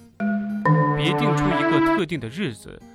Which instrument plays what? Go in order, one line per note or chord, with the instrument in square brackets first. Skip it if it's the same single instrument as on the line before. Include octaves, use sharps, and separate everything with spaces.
[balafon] G#3
[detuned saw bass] D3 [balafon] D#3
[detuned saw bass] E4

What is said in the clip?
别定出一个特定的日子，